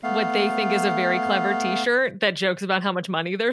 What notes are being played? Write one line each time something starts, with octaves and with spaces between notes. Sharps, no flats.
A3 B3 F5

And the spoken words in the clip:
what they think is a very clever t-shirt that jokes about how much money they're